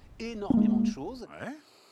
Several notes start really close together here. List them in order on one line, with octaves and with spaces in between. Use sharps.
C#4 A#3 G#3